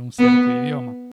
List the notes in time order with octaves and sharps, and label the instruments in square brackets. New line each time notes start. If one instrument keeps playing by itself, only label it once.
[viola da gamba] B3